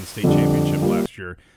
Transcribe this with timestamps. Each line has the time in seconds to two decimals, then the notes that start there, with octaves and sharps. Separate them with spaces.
0.23 F2 D3 G3 D4
0.82 G3 A#3 F4